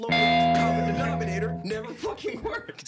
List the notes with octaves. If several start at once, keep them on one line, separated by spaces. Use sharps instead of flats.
E2 F5